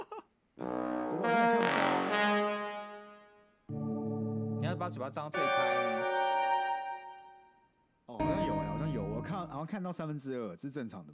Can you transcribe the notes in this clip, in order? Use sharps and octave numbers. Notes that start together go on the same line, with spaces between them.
B1
A#3
F#1
G#3
A2 D3
F#4 C#5 D5 G5 D6
G5 A#5
G#1 F#2 D#4